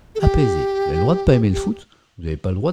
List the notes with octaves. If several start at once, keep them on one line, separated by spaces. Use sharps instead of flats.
A4
G4
G4